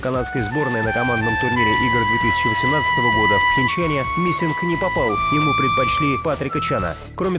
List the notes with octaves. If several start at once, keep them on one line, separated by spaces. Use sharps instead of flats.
F#5
A5
G5
A5
B5
C#6
B5
D6
E6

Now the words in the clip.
канадской сборной на командном турнире игр 2018 года в Пхенчане Мессинг не попал. Ему предпочли Патрика Чана. Кроме